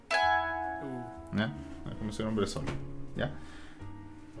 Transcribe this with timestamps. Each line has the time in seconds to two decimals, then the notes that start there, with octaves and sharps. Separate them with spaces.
0.11 E4 F#5 G#5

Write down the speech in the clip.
Uh, ¿ya? Era Como si un hombre solo. ¿ya?